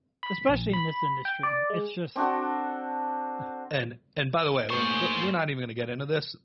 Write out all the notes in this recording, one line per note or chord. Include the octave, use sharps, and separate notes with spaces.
B5
A#1
B5
G5
D5
G#3
C4 D4 F#4 A4
A2 A#3 G#4 C5 C#6